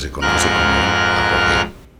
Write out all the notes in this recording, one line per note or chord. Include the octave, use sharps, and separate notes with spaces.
F2 G#2 A#4 F6 F#6